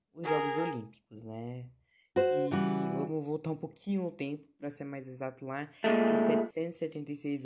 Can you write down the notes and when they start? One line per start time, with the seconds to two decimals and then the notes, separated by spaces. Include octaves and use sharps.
0.24 G#4 A#4
2.16 F#4 C5
2.51 E3 G3 F#4
5.84 A#2 G#3 A3